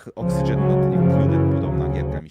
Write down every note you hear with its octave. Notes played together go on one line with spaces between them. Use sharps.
C#2 C#3 F3
F#3
F#2 C#3 F3
E3
D2 C#3 F#3